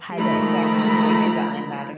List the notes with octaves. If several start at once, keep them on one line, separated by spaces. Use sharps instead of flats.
D#3 F3 G#3 A3 A#5 B5